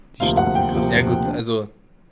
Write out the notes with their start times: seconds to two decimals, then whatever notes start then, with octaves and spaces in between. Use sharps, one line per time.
0.20 D2 C3 F3 A#3 F5
0.37 F#5
0.55 G5
0.72 D2 C3 F3 A#3
1.24 D4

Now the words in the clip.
die stolzen Christen. Ja da. gut, also